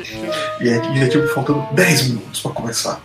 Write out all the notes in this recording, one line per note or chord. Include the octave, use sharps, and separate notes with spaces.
A2
D#5
E4
A3
A#4
A3
A#3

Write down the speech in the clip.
que- E é, e é tipo faltando 10 minutos pra começar.